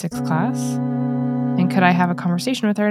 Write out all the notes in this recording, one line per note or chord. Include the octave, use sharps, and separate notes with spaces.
C#3 B3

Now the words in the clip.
six class. And could I have a conversation with her